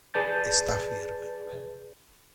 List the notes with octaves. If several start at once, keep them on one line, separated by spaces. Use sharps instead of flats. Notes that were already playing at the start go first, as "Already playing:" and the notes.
G#4 B4 D5 A5 G6 A6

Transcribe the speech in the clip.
está firme.